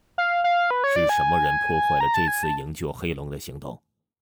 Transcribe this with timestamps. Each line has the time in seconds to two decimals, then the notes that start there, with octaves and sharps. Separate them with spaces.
0.18 F5
0.44 F5
0.71 B4
0.84 C#5
0.96 D5
1.09 G#5
2.01 A#5
2.14 A5
2.28 G#5
2.43 A5